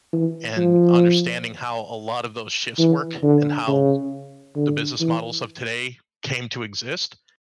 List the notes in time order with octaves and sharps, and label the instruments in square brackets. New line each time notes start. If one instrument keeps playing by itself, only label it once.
[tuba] E3
F3
E3
D3
C#3
D3
E3